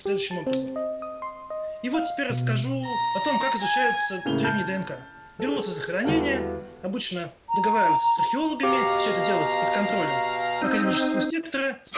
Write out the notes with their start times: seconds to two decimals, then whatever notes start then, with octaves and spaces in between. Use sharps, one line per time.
0.06 G4
0.31 A5
0.47 C4
0.76 D#5
1.02 D#6
1.22 C6
1.50 D#5
1.94 F5
2.30 B2
2.86 A#5
3.61 G#5
4.25 A2 C#3 A#3 F7 G7
4.44 A5 F6 G6
5.40 G#4 A4
6.04 E2 G3 F#4 A4 F5
7.50 A#5
8.63 B2 G4 F5 A#5
10.62 C4 D#4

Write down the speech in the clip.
следующим образом– и вот теперь расскажу о том, как изучаются древние ДНК. Берутся захоронения, обычно договариваются с археологами, все это делается под контролем академического сектора,